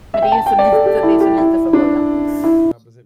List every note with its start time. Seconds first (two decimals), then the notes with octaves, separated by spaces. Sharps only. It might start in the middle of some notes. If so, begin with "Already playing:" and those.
0.14 E5
0.22 G5
0.32 A5
0.46 G5
0.58 D5
0.72 A4
0.86 G4
1.03 E4
1.20 G4
1.38 E4
1.73 D4
2.44 E4